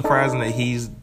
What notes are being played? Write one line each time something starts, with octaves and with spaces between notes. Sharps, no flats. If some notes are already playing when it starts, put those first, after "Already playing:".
D4 D#4 A4